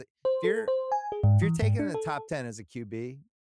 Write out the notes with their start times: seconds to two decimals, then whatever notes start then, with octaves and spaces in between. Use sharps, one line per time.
0.25 C5
0.44 A4
0.68 C5
0.92 G#5
1.12 G#4
1.24 G#2
1.42 E3
1.62 G#2
1.79 D4
1.94 A4